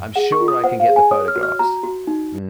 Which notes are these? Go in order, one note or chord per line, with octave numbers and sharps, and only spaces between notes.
G#4 F#5
C#6
F4
D#6
C5 F#5
F5
G#4
G#5
C#5 D#6
F6
F#4
F6
F#4 A#5
F#4
D#4